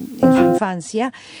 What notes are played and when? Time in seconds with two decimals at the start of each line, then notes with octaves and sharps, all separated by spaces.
0.23 C4
0.38 F4